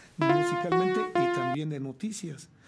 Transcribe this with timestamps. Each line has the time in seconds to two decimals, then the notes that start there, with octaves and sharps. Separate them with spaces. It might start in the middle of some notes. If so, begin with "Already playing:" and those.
0.21 E4
0.29 F4
0.72 F#4
1.15 F4